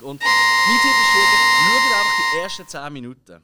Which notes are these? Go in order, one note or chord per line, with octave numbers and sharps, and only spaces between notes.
A#5 C6